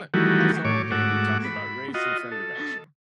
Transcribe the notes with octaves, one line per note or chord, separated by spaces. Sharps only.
D#3 E3 F#3 G3 A3 F#4
A2 C#5 D6
G#2 A3 F#4 F#5 D6 E6
B5
F4 F#4 D#5
A4